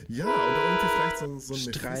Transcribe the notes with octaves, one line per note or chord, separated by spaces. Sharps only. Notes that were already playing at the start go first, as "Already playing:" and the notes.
E4 G#4 A#4 B4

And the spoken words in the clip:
Ja, oder irgendwie vielleicht so, so, ein Streich.